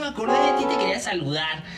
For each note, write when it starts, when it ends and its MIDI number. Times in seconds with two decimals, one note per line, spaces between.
0.27 0.60 60
0.27 0.60 61
0.27 0.60 66
0.27 0.60 68
0.61 0.90 59
0.61 0.90 61
0.61 0.90 69